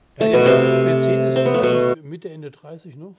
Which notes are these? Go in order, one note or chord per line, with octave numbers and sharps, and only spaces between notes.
A3
B2 B3
C3 C4
C4
B3
A3
B2 B3